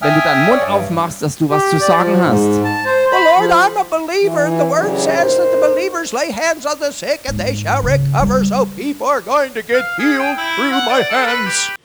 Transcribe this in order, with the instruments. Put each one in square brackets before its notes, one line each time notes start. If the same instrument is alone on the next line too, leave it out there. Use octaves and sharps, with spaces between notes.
[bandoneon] E5 G5 G#5 D#6 F6
C#5 D5
G2
[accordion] G4
D5
F3
G#2
A5
C5
B5
F3
[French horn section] E3
C#3 E3 F#3 C#4 D4 G4
F2 A2 D#4 A#4 C5
[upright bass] G#2
C#3
G3
[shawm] F5
G#4
G5
E4
F#5
D5
A4
B4
G4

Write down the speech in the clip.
wenn du deinen Mund aufmachst, dass du was zu sagen hast. Well, Lord, I'm a believer, and the word says that the believers lay hands on the sick and they shall recover, so people are going to get healed through my hands.